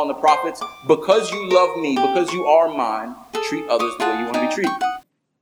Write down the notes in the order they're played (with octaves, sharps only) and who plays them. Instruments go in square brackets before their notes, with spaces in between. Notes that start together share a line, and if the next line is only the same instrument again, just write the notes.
[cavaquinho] C5
D6
D#5
C#6
A#4
G4
C#6
G#4 A4
C#5 D6 D#6
F4 G#4 F#5 A5
D#4 D5 G5 G#5
G5 C#6
F#5 D#6